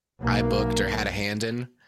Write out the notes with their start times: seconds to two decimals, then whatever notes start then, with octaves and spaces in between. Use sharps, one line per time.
0.19 B1 A#3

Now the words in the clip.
I booked or had a hand in.